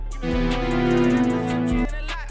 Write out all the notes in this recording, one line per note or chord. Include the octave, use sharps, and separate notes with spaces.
C3 E3 B3
F4
A2 E3 B3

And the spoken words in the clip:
Give me that. It kinda that pussy, I'm getting a lot.